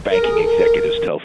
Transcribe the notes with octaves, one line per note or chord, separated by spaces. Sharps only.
A#4
G#4
A4
A#4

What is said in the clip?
banking executives tell